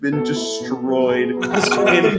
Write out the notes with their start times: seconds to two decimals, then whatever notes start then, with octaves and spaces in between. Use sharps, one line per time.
0.12 B2 A4
0.36 A3 E4
0.60 B2
0.85 F#3 B3
1.08 B2 G#4
1.33 F#3 B3
1.51 F#4
1.57 B2 G#4
1.72 F#4
1.81 F#3 B3
1.89 F#4